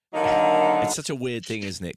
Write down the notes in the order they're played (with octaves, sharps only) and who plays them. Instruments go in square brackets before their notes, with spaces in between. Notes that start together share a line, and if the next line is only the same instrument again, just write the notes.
[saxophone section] D3 D#3 F#3 A#3 D#4